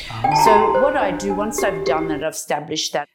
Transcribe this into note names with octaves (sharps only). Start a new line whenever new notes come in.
G5
A5
A#5
G4 C6
C5
D4
D4
G4
G4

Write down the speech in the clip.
Oh. So what I do once I've done that, I've established that.